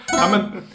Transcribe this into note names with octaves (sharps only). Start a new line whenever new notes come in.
C4 E5 F#5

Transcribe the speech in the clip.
Ja men